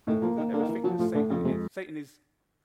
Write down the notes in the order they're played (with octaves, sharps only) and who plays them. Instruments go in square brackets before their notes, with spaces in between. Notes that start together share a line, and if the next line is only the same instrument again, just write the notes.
[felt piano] A2 [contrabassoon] D#3
[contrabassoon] F3 [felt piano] A#3
[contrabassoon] D#3 [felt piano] A#3
[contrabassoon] D3 [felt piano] A#3
[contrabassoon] D#3
[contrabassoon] E3 [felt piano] A#3
[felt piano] F3 [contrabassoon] F#3
[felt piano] A2 [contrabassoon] F3
[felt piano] A2 [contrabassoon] D3
[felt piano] F2 [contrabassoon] C#3
[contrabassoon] C3 [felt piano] G#3